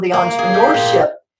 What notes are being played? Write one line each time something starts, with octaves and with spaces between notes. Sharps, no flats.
A#3
G#4
G4
A#2